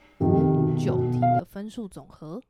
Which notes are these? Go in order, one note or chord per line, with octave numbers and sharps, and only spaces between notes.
F2 C3 D#3
B2
B2
F5